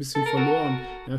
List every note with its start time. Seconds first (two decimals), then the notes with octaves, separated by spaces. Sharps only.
0.15 A4
0.26 A#4
0.37 F#4